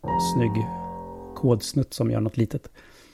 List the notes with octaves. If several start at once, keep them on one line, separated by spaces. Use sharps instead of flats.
F1 A#5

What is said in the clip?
snygg kodsnutt som gör något litet.